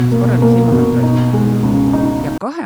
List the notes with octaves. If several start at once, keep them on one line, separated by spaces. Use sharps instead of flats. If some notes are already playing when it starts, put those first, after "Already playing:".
Already playing: B2
A#3
A#3
B2
D#4
G#3
C#2
D#4